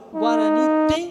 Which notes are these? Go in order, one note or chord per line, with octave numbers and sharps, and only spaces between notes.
D#4